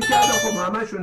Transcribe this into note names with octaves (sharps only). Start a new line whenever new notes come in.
A4
G#4
D5
D5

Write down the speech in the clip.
کردن خب همشون